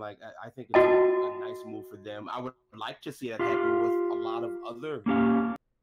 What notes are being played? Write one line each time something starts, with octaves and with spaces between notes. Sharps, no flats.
F#4 D#5 A5
F4 G4 F5
A#3 C#4 G4 F5